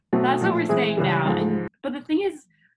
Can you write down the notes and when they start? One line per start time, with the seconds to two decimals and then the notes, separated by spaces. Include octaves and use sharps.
0.13 B2 F#3 A3 C4
0.41 A#2 F3 A3
0.69 E3 G#3 C4 E4 G#4
0.97 C#2 C#3 E3 G3
1.25 G#2 F3 G#3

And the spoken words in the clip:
that's what we're saying now. And but the thing is,